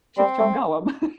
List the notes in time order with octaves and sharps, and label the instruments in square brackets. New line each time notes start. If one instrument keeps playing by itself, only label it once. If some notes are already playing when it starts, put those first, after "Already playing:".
[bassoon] G3 [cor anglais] C4
[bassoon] A3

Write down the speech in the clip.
się wciągałam,